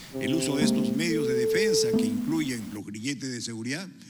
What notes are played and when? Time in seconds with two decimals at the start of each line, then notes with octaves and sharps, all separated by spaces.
0.14 C3
0.62 G#3 A#3
1.10 A4
1.93 A3 B3